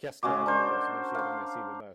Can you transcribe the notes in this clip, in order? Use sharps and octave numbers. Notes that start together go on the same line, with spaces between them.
C#3 G#3 F#4 D6
D4 A#4 C5
F5 C6